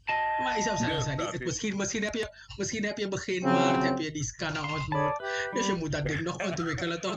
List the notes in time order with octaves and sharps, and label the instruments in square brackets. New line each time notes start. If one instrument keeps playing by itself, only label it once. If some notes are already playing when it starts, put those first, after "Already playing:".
[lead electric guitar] D#5 A5
[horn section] C#3 F3 F#3 C4
[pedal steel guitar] C6
[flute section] G#4 C#5 B5 [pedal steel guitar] D5 A5
[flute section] G4 E5 [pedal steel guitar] B4
[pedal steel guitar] G3 [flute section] B5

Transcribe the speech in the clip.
Maar Dus is- misschien, misschien, heb je, misschien heb je begin maart heb je die scanner ontmoet. Dus je moet dat ding nog ontwikkelen, toch?